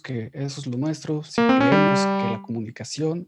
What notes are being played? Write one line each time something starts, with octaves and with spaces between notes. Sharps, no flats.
A#3
C4
C#4
G3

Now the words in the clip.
que eso es lo nuestro, si creemos que la comunicación,